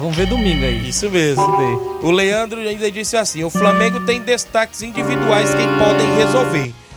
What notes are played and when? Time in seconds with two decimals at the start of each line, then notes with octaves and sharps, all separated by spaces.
0.17 G#1 A2 F#3 G5
1.37 F#4 G4 G5 B5
3.55 F#3 D5
4.96 C#3 G3 C#4 D4 F4 F#4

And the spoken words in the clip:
Vamos ver domingo aí. Viu? Isso mesmo. Vamos ver. O Leandro ainda disse assim: o Flamengo tem destaques individuais que podem resolver.